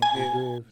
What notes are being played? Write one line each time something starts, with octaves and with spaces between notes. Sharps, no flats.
G#5